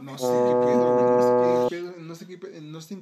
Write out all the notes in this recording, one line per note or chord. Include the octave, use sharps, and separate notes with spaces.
B2